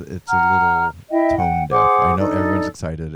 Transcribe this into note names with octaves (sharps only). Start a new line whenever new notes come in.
F#5 A#5 F6
E4 D#5 E5 G5
F#5 G5
G#4 C5 F#5 D6
D4 D#4 A4 D5